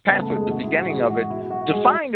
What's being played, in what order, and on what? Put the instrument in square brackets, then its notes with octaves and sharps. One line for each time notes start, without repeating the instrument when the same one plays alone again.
[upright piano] C#3 B3 B4
A3 A4
E3
G#3 G#4
E3 F#4
E4
A2
F#4
E3 G#3 G#4
A2 F#4
B2 E4
F#3 F#4
F#3 G#3 G#4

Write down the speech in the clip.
pamphlet, the beginning of it defined